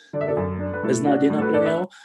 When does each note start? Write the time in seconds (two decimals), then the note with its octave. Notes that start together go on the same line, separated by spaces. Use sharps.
0.13 D3 D5
0.21 E5
0.27 A4 D5
0.37 F#2
0.60 D4
0.74 B4
0.83 A2 E4 A4
1.07 D4 F#4
1.30 A2
1.38 A4
1.42 F#4 B4
1.54 D4 A4 D5
1.65 B4 E5